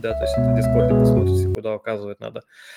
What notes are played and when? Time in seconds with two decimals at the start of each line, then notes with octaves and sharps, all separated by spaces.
0.11 C#2 E5
0.23 C#5
0.34 B2 G#3 B3 E5
0.64 C#2 E5
0.80 B4
0.90 B2 G#3 B3 G#4
1.17 F#2 F#4